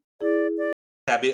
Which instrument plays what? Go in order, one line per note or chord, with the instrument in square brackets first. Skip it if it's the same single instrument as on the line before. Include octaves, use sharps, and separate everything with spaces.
[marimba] E4 G#4 [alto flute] D5
[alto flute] D5